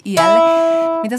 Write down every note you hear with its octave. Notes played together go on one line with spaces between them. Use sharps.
E4